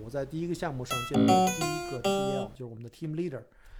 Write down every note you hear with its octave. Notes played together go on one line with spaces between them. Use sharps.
E5
A1
F#3
B4
F4
G3